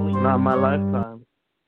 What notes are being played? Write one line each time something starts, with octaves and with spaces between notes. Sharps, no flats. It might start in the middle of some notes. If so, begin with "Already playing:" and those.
Already playing: G2 G3
C5
G2 G3 C#5